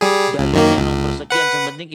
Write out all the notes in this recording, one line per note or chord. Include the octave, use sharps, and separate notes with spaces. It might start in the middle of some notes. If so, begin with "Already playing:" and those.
G3 G#4
C#2
F#2 D#3 A#3
C#2
B4 F#5